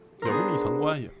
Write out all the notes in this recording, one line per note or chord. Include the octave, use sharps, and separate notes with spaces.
B3 D4 G#4 A#4 C5